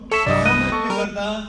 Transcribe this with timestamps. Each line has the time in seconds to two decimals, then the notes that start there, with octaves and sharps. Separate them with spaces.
0.12 A4 C#5 E5 C#6
0.26 C2 G2 D5 D#5 D#6
0.46 D#5 F#6 D#7
0.72 A4 C#6
0.90 G3 A#4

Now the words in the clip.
महामारीले गर्दा